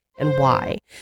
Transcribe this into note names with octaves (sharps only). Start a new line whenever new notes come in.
G2 F3 B3 C5